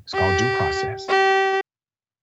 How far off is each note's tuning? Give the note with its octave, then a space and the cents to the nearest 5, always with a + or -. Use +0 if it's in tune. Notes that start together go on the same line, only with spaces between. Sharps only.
G4 -20
G4 -25